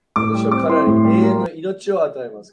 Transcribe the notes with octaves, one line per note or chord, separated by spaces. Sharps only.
A2 D6
G3
C4 D6
E4 C6
A2
G3
A#3